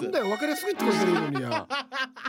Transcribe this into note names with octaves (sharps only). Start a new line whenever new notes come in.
F#5 A#6
A3 D#4 F#4 G#4 A4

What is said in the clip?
なんだよ分かりやすく言ってくれたらいいのにや